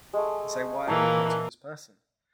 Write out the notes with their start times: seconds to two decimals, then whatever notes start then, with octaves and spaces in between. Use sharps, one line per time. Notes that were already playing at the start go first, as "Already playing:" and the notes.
0.13 G#3 A3
0.87 A#2 E3 A#3 F5 A5 A#5